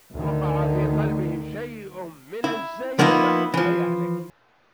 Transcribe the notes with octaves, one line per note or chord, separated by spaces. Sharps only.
D2 D3 D#3
E4
F3 A#3 B3 D#4 E4
E3 F3